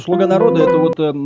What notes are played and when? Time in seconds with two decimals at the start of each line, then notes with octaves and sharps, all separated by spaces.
0.12 G3 F4
0.31 E3
0.41 B4
0.50 C4
0.61 C5
0.67 F3 B4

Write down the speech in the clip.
слуга народа это вот